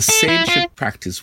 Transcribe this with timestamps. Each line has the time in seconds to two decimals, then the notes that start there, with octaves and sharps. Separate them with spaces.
0.09 A4
0.28 E4
0.48 F4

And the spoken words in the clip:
saint should practice